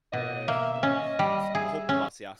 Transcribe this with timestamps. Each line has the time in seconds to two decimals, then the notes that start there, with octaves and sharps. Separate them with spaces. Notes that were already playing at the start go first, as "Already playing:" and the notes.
0.12 B2 D#5
0.48 A#3 E5
0.74 E5
0.83 C#4 D#5
1.19 G3
1.50 D#5
1.54 G#4 E5
1.89 C#4